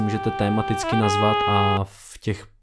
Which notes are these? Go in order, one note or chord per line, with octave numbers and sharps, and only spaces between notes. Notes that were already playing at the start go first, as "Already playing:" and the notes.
Already playing: G4
E4
G4
G#4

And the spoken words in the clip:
můžete tematicky nazvat a v těch